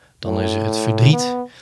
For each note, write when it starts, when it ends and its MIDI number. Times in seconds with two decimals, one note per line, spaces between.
0.25 1.09 45
1.13 1.42 59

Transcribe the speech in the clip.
dan is er het verdriet,